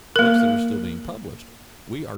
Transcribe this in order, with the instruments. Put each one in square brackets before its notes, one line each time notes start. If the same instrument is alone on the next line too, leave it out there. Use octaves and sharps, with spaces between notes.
[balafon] A#3 A#4